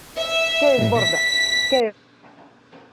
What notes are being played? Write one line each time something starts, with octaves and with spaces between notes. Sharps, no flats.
E5
B6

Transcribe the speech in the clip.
que desborda, que